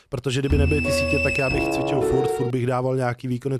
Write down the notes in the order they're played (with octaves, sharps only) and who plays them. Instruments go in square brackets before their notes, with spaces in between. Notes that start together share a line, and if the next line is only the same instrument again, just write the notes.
[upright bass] E2 [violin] E7
[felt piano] C#5
[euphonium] C#2 [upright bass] E3
[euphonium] F#4 [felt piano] A4 [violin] A#4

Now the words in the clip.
Protože kdyby nebyly ty sítě, tak já bych cvičil furt, furt bych dával nějaký výkony